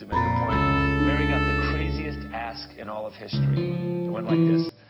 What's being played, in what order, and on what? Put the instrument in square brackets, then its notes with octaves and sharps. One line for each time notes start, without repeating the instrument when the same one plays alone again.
[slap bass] F2 A#2 [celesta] A#5 B5 A6
[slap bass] C#2 C#3 [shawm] A4
[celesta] D4
[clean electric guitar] C#2
F3
E3